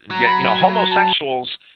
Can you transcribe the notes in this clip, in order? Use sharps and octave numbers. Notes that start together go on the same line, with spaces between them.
F#3 A#5
B5
B5
A#5
A5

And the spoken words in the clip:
you know, homosexuals